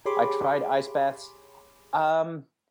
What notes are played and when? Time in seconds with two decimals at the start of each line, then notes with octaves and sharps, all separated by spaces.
0.06 G4 G#4 C#5 B5 C6 D6